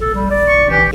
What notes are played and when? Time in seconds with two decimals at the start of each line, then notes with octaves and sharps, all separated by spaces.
0.01 A4
0.14 G3
0.31 D5
0.49 C#6
0.70 E3 G4